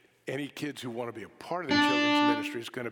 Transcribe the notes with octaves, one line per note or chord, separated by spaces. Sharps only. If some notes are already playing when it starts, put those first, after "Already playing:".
D4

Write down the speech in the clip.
any kids who want to be a part of the children's ministry is going to